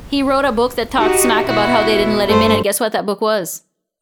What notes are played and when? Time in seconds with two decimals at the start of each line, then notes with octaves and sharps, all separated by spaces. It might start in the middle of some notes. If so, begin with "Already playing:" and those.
0.96 D#4 F#4 G4
1.48 B2 E4 F#4
2.28 G2 A3 C5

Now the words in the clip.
He wrote a book that talked smack about how they didn't let him in, and guess what that book was?